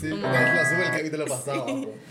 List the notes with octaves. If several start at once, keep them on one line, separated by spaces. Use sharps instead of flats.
C3
B2 D#6 G#6 B6